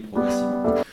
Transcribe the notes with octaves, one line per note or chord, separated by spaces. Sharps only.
G3 B3 G4 D5
G3 B3 D4 A4 E5